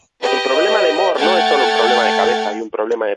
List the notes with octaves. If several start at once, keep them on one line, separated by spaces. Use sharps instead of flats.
G4 B4 D#5
A3 F#5 G5 F6 G#6 A6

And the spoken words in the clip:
el problema de Mor no es solo un problema de cabeza y un problema de